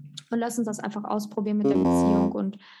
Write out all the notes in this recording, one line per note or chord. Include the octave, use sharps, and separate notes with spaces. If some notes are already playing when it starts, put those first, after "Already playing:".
C#3
F#2
F2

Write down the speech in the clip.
und lass uns das einfach ausprobieren mit der Beziehung. Und